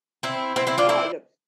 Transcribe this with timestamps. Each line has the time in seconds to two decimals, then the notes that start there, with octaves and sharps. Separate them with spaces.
0.23 C4 E4
0.56 C4 E4
0.67 C4 E4
0.78 D4 F4
0.89 C4 E4